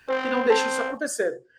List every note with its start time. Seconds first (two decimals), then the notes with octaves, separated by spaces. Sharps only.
0.09 C4 C5
0.50 C4 A5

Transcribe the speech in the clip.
que não deixam isso acontecer.